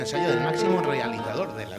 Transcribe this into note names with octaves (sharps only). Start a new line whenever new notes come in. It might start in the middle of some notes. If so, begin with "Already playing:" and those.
Already playing: A3
F3
D#3
F3
A3
F#3
A3
A#3
C#4 D#4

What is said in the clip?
ensayo del máximo realizador de la